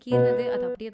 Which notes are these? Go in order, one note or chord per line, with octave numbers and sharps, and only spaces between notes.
B2 B3